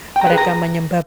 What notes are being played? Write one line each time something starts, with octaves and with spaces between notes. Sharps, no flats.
G5
A#5
B4
G#4
A#5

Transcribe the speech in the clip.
Mereka menyembah